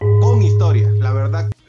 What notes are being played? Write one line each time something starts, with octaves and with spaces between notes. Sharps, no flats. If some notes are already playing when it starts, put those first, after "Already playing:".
G#2